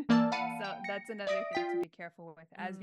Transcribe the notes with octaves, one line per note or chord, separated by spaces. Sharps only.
E3 A#3 D5 A5 E6 A6
F5 F#5 A5 B5 C#7 D#7
G5
A#6 C#7
D5 E5 D#6 A#6 D7
F4 G5 B6